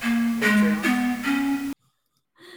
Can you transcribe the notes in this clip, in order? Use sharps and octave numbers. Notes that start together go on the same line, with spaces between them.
A#3
G#3
B3
C#4